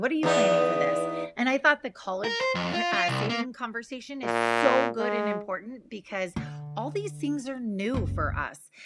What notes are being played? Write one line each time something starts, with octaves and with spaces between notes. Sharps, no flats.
E2 B3 D#4
A#4
C5
F2
F4
F4
C2
A#3
A#2
G#3
D3
F#1 C#2